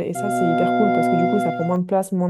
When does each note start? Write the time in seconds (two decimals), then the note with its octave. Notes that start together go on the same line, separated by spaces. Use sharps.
0.16 B2 F5